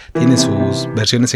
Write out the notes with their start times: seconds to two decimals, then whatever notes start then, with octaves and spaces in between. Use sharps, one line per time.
0.15 E3
0.37 C3
0.60 C3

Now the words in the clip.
tiene sus versiones